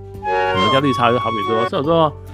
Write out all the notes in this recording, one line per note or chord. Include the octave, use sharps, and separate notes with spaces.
F#4 A#4 C#5 G#5
C6
C#6
F#4 C#5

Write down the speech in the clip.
什么叫绿茶？就好比说射手座